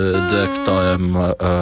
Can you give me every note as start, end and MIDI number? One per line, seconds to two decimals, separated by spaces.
0.14 0.43 65
0.44 0.96 61